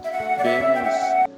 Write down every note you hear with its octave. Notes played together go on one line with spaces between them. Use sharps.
E5
F#5
D5
E5
G5
F#5
E5
F#5